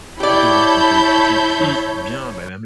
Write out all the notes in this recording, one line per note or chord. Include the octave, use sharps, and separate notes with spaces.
E4 G4 C#5 D5 A5 B5 G6